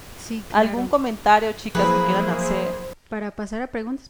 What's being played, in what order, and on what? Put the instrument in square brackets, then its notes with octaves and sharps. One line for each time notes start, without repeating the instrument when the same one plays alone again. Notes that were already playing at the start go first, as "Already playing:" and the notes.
[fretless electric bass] F3 F#3 [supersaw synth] A#3 E4 G#4 [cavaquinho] B4 [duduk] C5